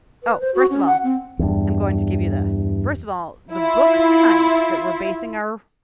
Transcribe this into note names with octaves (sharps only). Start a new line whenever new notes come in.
B4
C5
F#4
C#4
F#5
C4
E2 G2
E4 F4